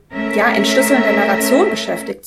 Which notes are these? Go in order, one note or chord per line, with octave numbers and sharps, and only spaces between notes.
A3 C#4 A#4 E5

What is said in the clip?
ja, Entschlüsseln der Narration beschäftigt